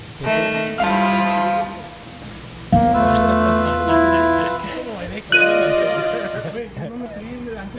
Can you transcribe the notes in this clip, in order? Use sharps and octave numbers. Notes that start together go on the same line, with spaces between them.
D#3 A3
G3 E4 F4 F5 A5
E2 A#3 F5
A3 F4 B4 E6
E4
F4 D5 D#5 F#6 D#7